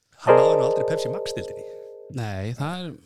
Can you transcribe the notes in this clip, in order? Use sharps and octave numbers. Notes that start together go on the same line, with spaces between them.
G#4 A#4 C5 D5 D#5 A5